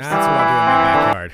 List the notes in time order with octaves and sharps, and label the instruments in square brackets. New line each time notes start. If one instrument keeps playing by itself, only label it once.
[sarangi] E3 [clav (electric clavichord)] G3
[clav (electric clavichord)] E4
C4
D3